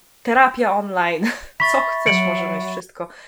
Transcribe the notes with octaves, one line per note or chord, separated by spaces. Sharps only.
E5 B5 C#6 A6 B6
F#3 C#7 D7 F#7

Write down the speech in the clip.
terapia online, co chcesz, może mieć wszystko